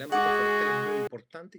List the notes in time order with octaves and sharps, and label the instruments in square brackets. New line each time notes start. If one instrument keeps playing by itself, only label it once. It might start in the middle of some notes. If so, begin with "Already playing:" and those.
[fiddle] G#3 [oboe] F#4 [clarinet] G#4 [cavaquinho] F#5 D6